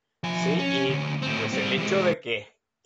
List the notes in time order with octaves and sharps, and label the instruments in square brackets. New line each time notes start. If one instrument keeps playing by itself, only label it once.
[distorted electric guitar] F3 G#5
C#4
D2
A2 C4
G3 C4
E3 G#3